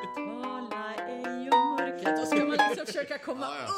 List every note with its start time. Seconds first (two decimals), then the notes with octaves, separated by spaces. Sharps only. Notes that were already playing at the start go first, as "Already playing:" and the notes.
Already playing: B2 B5
0.17 D4
0.43 G#3
0.71 G#3
0.98 F3
1.24 F3
1.52 B3 A#5
1.78 F3
2.05 D#3
2.32 D4
2.59 G#3 G#5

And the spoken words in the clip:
tala ej om mörkret. Och ska man liksom försöka komma Ja, ja.